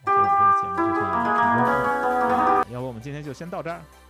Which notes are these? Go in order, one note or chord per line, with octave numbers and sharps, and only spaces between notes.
G4
G4
E4
G#4
A#3
G#3
A#3
B3
C#4
C#4
B3
A#3
B3
D#4
G4